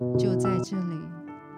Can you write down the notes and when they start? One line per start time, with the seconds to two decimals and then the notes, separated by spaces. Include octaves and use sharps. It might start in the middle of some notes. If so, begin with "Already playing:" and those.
Already playing: B2 B3
0.14 B2
0.45 E6